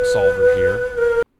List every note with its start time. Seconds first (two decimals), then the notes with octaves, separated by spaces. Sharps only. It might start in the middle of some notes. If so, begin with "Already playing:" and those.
Already playing: B4
0.98 A#4